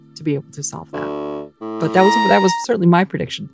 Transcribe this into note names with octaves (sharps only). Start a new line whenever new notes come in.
D2
A2
A#5